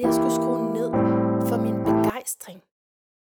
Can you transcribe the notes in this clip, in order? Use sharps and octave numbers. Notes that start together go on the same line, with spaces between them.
E3 A#3 E4 G4
A2 G3 C4
A2 E3 A3 E4 G4